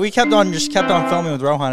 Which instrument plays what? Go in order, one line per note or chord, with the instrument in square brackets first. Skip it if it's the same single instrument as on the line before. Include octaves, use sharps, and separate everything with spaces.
[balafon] D4
[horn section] E3 C4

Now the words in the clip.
We kept on just kept on filming with Rohan.